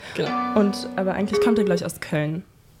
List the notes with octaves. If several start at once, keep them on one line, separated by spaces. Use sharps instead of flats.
F#2 B3 D5
G#4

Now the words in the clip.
genau. Und aber eigentlich kommt er gleich aus Köln.